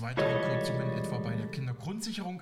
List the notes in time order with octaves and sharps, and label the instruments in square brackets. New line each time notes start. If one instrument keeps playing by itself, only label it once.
[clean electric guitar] C#2 E3 G3 A4 C#5 D#5